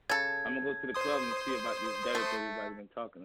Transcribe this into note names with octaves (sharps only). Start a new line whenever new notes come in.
C#3 A4 G#6
C5 C6 D#6
A3